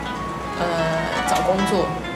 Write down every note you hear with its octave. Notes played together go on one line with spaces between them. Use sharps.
G#4
E5 A#5 C#6
E4 D5 F#5
F#4